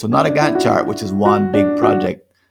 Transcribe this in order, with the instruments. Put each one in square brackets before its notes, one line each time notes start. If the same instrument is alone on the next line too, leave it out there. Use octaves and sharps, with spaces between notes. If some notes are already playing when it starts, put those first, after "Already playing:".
[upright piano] C#4
D4
E4
F#4
F#4
D4
F#4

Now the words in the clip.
So, not a Gantt chart, which is one big project